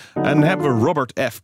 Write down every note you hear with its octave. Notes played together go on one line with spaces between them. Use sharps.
D3 F#3 B3 D#4
D4
F4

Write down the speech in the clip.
En dan hebben we Robert F.